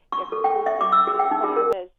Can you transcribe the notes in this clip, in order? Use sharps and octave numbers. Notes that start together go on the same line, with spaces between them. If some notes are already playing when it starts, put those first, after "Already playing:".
C#6
A4
G5
E5
D6
E6
G#4
G5
D#4
G#4
A#4